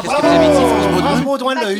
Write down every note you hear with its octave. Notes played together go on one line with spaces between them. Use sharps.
E2 B2 D4 G5 C#6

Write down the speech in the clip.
Qu'est-ce que vous avez dit, France Baudouin? France Baudouin l'a eu.